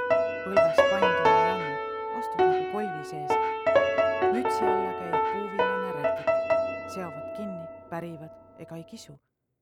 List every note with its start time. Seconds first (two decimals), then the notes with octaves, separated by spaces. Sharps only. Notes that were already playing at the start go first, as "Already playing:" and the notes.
Already playing: B4
0.10 E5
0.57 E5
0.78 C#5
1.02 B4
1.25 A4
2.39 F#4
3.30 A4
3.67 E5
3.76 C#5
3.98 E5
4.22 F#4
4.45 A4
4.62 F#4
4.67 A4
5.13 A4
5.59 B4
6.04 E5
6.27 E5
6.50 E5